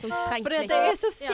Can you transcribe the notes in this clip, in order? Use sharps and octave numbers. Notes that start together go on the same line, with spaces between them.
F4 A#4 F5
A#3 F4 C5 F5